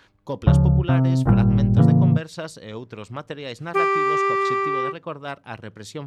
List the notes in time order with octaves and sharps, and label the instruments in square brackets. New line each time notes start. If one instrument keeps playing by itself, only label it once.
[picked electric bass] D2 C#3 F3
C3
G#1 A#2 D3 G3
A2 C#3 E3 A#3
[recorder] G4